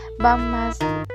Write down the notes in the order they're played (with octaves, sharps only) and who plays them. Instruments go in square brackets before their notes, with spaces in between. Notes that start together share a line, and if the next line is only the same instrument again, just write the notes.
[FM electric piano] A#1 [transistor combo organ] E4
[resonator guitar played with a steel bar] D#3 [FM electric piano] F4 A#4 D#5